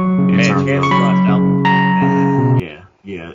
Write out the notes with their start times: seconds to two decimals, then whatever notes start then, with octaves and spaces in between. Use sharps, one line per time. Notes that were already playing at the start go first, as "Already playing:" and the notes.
Already playing: F#3 C#6
0.18 C#3
0.55 C#3
0.83 C#6
0.91 F#3 B5
1.28 C#3
1.65 F#3 A#5
2.02 C#3
2.38 B2